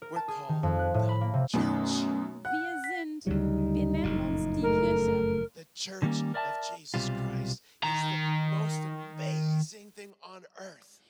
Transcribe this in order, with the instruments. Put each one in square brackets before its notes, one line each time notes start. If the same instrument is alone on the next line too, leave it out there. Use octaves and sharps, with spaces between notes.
[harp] A#4
A5
G#4
D#3
F2
F#6
A2
B5
A#3
C3
[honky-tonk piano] F#2 B2 D#3 [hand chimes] A3 C#4
[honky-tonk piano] F#5 [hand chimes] F#6
[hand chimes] B6
[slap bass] D2 C#3 F#3 [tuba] G3 [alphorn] D#4
[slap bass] F#1 F2 A2
[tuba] A3 [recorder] A#4
[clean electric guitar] D3 D#3 G3 G#3 A#3 C#4
A#4 D5 E5 G#5 A5
B1 C3 G3 F4
[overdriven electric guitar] D#3 A#5